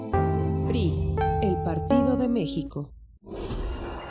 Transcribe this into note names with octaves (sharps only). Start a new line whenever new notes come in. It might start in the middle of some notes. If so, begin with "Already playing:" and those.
F2 D#3 G4
A4 G5
C#4